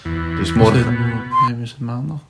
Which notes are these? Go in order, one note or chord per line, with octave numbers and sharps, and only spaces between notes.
E2
B2
C6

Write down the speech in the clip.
dus Morgen. morgen. Nu op, nee, is het maandag?